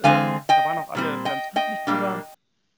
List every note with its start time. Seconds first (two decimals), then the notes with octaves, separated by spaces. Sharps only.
0.04 D3 G#3 C4 F5 G#5
0.49 D#5 G5
0.95 A#2 G3 C4
1.25 D#5 G5
1.56 D#5 G5
1.87 A#2 G3 A#3 D4